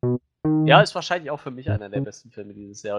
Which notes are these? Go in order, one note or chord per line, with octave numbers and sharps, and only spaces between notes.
B2
D#3
G#2
C#3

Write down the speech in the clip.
ja, ist wahrscheinlich auch für mich einer der besten Filme dieses Jahr.